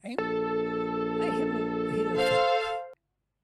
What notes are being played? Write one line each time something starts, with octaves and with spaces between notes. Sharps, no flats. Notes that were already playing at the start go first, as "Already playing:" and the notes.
A#1 A4
C5 F5